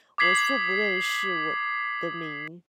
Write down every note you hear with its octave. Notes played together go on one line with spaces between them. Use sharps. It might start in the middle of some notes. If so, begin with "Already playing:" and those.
D6 D#6 G#6 B6 C7 F#7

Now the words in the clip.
我素不认识我的名。